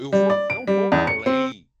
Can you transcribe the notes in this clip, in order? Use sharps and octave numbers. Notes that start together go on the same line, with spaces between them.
G3
D5
D7
G3
E2
C#7
C4